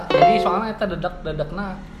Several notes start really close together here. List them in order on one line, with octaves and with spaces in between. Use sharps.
F#4 C5 A4 F5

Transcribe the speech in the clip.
Jadi soalnya eta dedek dedekna